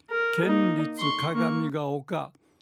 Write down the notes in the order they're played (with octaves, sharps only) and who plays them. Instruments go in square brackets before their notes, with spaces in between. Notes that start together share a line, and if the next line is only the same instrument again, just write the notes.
[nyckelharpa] A#4
A#3 D#4
C6 C#6
A#3 C#6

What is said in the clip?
県立鏡ヶ丘